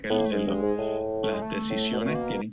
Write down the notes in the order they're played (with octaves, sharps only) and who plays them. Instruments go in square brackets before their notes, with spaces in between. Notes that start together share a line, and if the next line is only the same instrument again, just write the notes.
[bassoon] A2 [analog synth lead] B3
[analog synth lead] A#3
A3
[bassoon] G#2 [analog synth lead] G#3
[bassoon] G2
G#2
A2
[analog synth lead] A3
G#3
A3
[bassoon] A2
B2
A#2
[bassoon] B2 [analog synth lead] A3
[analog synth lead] A#3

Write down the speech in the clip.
que las decisiones tienen